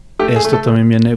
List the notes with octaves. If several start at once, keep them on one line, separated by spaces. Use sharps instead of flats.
A3 G4
G#4
A3
A4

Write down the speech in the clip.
esto también viene?